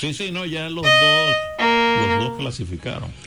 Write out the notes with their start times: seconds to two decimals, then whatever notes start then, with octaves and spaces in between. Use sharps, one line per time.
0.84 D#5
1.59 A#3